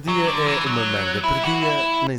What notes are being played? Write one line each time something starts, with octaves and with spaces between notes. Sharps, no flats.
F#3
D3
E3
F#3
E4
F#4
E4